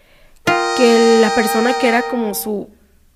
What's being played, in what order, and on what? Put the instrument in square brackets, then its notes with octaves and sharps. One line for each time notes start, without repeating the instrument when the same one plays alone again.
[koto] F4 [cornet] A#4 [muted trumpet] D#5 [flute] G5